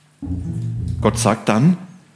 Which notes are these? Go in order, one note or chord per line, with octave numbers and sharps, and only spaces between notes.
A#1 F2 C4 C#4
A#2 E3
A#1 F2 B2
C#2 A#2
A#2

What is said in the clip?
Gott sagt dann,